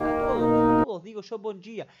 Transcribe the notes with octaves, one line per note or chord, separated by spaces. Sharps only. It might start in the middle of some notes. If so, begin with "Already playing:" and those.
Already playing: D#2 D#3 A#3
B2 A#3 D#4 A#4